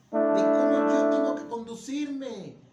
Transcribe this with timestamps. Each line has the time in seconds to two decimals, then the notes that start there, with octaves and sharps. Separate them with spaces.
0.13 A3 D4 E4